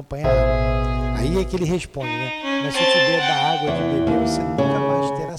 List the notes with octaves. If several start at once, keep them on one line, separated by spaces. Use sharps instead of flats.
A1 B2 G#4 C5 E5
D#4
C#4
C4 A5
F#5 G5
E2
D#2
C#3